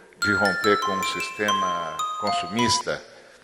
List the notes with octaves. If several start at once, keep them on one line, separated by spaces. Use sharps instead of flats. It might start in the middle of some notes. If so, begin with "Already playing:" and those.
F6
A6
E6
C6
D7
E7
C6
D#6
F5
B5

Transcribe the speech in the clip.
de romper com o sistema consumista,